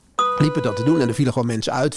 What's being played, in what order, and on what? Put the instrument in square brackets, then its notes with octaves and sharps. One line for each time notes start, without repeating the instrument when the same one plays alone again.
[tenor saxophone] B4 [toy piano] D#6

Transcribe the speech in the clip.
liepen dat te doen. En er vielen gewoon mensen uit.